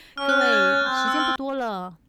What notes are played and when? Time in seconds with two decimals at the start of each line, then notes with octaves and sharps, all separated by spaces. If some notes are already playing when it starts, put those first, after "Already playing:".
0.18 C#4 F6
0.29 F#6
0.41 A6
0.52 G#6
0.86 C4 G6
0.97 F#6
1.08 E6
1.20 F6